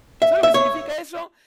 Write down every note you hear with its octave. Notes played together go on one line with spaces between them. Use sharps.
E5
E5
C#5